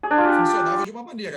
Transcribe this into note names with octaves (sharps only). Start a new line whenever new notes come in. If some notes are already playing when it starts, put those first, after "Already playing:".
G#4
D4
F4
G4